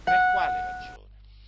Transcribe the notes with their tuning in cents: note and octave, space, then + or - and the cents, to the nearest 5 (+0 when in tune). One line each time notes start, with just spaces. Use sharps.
F#5 -10